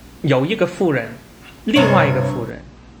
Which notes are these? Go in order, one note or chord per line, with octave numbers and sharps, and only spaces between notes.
G2 C3 C#5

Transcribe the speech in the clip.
有一个富人，另外一个富人，